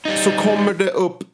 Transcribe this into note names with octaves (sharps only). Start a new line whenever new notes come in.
G3 D#4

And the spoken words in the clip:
så kommer det upp